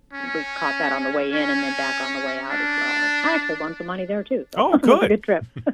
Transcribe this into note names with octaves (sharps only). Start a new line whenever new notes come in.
C#4
C#4
D4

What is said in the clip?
we caught that on the way in and then back on the way out as well. And I actually won some money there too. So Oh, it was a good. good trip.